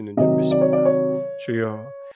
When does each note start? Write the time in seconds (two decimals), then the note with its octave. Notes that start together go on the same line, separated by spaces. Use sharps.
0.17 C3 D#3 F#3 D#5
0.51 D5
0.61 C#5
0.73 D5
0.85 C#5